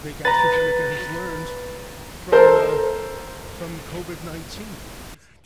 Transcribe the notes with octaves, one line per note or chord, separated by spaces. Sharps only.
B4 A#5 A6
A4 A#4 C5